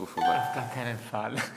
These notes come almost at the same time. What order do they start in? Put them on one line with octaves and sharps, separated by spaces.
A5 F#5 G5